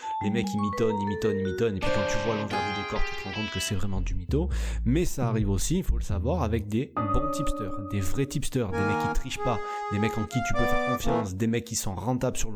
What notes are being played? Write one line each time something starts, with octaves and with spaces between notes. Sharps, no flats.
A5
G3
G#5
C#6
B4
A#5
A4
A#4
F#4
C#3 F3 D4 C5
F4 G#4 G5
G4
E4
E1
C#2
A1
B2
D1
A1
E2
C#4 D4 D#6
D#3 A#3 A#4 G#5
G#4
F5
B3 D5 D6
E3 A3 A#3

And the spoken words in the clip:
les mecs ils mitonnent ils mitonnent ils mitonnent et puis quand tu vois l'envers du décor tu te rends compte que c'est vraiment du mytho. Mais ça arrive aussi il faut le savoir avec des bons tipsters des vrais tipsters des mecs qui trichent pas des mecs en qui tu peux faire confiance des mecs qui sont rentables sur le